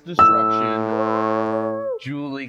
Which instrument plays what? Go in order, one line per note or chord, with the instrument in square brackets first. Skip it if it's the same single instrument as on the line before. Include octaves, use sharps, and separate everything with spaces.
[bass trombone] A2 [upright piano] E6